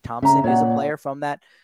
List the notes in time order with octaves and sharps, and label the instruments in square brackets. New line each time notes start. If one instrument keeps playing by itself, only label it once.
[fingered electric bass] C#3 [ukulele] E5 A#5
[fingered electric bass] A#2 [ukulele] C#5 D5 F#5